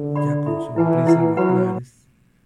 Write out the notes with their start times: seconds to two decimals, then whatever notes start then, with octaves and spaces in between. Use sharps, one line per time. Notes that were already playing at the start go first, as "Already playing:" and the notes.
Already playing: D3
0.16 A4 D5 F#5 B5
0.46 E4 A4 E5 B5
0.76 E3 E4 B4 F#5 A5
1.07 E4 B4 F#5
1.37 F#3 B4 F#5 B5